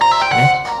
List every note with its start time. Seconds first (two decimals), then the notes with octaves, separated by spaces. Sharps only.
0.01 A#5
0.11 E5
0.22 G5
0.32 F#5